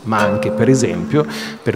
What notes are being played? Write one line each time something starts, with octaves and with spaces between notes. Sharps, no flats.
D2 C5 E5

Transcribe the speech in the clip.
ma anche per esempio per